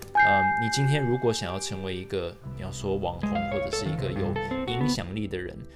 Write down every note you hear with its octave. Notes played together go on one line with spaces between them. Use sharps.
G#5 G6 C7
G#3
F5
C#5
A4
D#3
C3
G2
A4
C4
F#4
B3